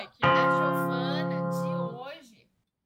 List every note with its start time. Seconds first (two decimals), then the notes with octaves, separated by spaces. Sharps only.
0.23 C#3 F3